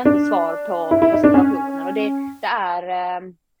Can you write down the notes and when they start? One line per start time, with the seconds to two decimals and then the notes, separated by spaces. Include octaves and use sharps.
0.05 D4
0.91 E4
1.02 E4
1.13 D#4
1.24 D4
1.34 C#4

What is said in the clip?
inte svar på, på situationen. Och det, det är, eh,